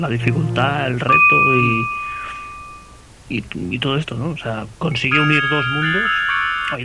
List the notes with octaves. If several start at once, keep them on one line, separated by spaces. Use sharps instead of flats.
A#2 F3
D6 D#7
C#7
D#6 F6 G#6 C#7 D7 F7
G#6 C#7 F7 G7
F#6 A6 C7 F#7
D#6 E6 F7
C#6 D6 G6 A6 C#7 D7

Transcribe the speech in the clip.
la dificultad, el reto y, y, y todo esto, ¿no? O sea, consigue unir dos mundos, hay